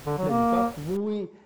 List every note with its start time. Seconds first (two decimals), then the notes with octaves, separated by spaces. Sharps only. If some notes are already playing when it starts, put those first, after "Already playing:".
0.06 D3
0.18 F#3
0.30 A#3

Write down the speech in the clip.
đừng có vui